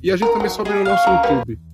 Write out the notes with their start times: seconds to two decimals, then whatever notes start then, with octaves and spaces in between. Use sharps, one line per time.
0.22 A#4
0.40 F#3
0.65 G#4 D#5
0.85 F5 C#6
1.05 C#3 A#5
1.23 G3 A#3 B4